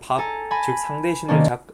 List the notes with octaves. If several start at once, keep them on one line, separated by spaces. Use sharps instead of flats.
A4 G#5 A#5
G#5 A5 B5 A#6
C3 D#3 A#3 C#4 D4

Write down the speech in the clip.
파악, 즉 상대의 심리를 잘,